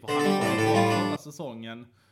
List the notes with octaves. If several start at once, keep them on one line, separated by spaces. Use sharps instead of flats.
D3 C5
A4
G3
G4
A2 A4 D5
C5
A2 A4
G4
G3 F4
D4